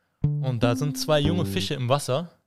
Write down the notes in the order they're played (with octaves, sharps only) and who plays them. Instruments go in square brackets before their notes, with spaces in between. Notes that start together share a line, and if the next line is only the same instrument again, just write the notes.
[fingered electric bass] D3
C4
G2